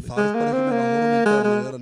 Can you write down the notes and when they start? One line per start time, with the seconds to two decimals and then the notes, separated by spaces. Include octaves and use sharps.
0.17 G#3
0.35 A#3
0.53 C4
0.71 A#3
1.26 G#3
1.44 G#3